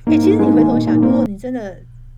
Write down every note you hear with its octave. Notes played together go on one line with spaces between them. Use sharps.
G#2 A#3
G#2
G#3
D#3
A#2
A#2
A#3 C4